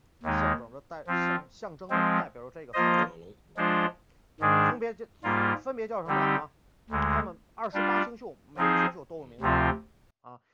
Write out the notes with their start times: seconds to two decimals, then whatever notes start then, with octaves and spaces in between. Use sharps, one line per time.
0.23 D#2 D#3 G#3 D#4
1.07 F3 C4 F4
1.90 F3 G#3 C4
2.73 F3 A#3 F4 C5 D#5
3.57 F3 G#3 D4 F4 C5
4.40 G#2 D#3 G#3 D4 G#4
5.24 G#2 G3 A#3 F4
6.07 D3 G3 C4 D#4 G4
6.90 D2 D3 G#3
7.73 G3 D4 F4
8.57 F3 C4 D#4 G#4 C5
9.41 D2 C3 F3 C4 F4